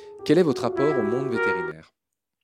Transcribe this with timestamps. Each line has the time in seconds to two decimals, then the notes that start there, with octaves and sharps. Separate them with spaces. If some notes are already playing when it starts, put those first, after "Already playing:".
Already playing: G#4 A4
0.19 G4
0.33 G4
0.47 F#4
0.62 F4
0.76 E4 F#4
0.88 G4
0.98 F#4
1.34 G4 A#4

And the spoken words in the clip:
quel est votre rapport au monde vétérinaire?